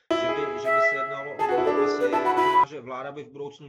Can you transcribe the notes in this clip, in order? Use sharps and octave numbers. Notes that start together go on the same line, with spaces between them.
E4
G#4
E5
G#4 A5
F#4 B4
E4
A4
D4
G#4
B4
E4 A5
F#4 B5
E4 B5